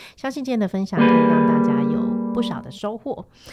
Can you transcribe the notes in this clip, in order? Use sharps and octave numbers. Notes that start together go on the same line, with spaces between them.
G3 A#3 G#4 B4